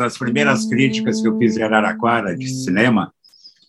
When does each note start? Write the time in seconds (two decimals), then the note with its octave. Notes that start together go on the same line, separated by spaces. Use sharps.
0.23 A3
2.32 C3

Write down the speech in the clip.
As primeiras críticas que eu fiz em Araraquara de cinema